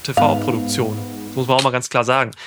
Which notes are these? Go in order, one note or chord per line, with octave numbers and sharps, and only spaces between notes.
G#2 B3 F5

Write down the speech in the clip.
TV-Produktion. Das muss man auch mal ganz klar sagen.